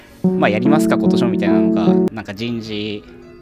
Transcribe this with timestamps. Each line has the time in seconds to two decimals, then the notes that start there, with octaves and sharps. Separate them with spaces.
0.24 F#3
0.65 A3 E4
1.06 F#3
1.47 A3 E4
1.87 F#3